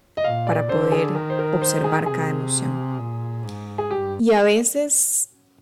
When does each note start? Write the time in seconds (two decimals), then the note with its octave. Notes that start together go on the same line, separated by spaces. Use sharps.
0.17 D#5
0.24 A#2 F5
0.47 D5
0.69 D3 C5
0.92 G#4
1.15 D#3 A#4
1.30 C5
1.39 A#4
1.62 C5
1.84 G#4
2.06 C3 G#4
2.98 A#2
3.44 G#2
3.78 G#4
3.90 G2 G4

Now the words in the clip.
para poder observar cada emoción. Y a veces,